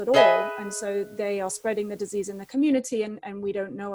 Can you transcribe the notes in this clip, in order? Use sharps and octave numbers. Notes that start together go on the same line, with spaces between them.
G#4 A4 B4 D#5 E5 G#5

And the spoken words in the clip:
at all. And so they are spreading the disease in the community and, and we don't know